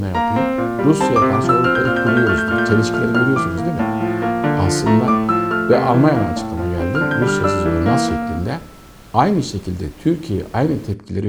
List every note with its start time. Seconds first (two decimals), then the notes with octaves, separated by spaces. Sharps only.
0.15 A#3 A#5
0.36 C4
0.58 A#2
0.79 G3
1.01 C4 A5
1.16 D6
1.22 C3
1.33 D6
1.44 F3
1.49 E6
1.64 C4 F6
1.75 G6
1.85 A#2 F6
1.96 G6
2.07 A3 F6
2.17 G6
2.27 A3 F6
2.38 G6
2.48 A#2 F6
2.58 G6
2.69 F6
2.72 F3
2.93 A3 F6
3.14 A2 F6
3.36 E3 D6
3.58 A#3
3.79 A2
4.00 F3
4.22 A#3
4.44 D3
4.65 F3
4.86 A3 A#5
5.08 A2 D6
5.29 F3 E6
5.51 A3 F6
5.73 C3
5.93 E3
6.15 A#3
6.36 A2
6.57 F3
6.79 C4
6.95 F6
7.01 D3
7.11 G6
7.22 G3
7.27 F6
7.44 D4 E6
7.65 E3
7.86 A#3
8.08 A#3